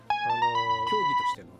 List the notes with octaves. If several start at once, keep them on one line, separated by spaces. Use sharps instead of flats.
G#5
A5
A#5
B5
B5
B5